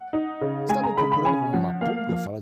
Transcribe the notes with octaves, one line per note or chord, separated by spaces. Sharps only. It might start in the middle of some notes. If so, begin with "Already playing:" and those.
Already playing: F#5
D#4
C#3
G#3 G#5
A#5
C#3 B5
B5
C#4 G#5
F3 F#5
A#3 F5
F3